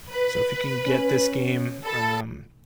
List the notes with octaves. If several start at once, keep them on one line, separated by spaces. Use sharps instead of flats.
B4
C#4
A4 B5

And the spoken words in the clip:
So if you can get this game, um,